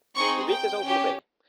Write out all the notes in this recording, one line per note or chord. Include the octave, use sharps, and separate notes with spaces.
C4 D#4 G#4 C#6
G5
C#4 G4